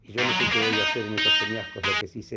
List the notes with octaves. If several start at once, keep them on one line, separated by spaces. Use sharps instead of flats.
G#2
F#3
G#3
A#3
B3
D#4
D#4
G#3